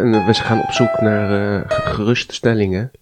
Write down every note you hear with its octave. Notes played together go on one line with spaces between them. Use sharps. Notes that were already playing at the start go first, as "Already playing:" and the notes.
G#5
G#5
G5
E5
D#5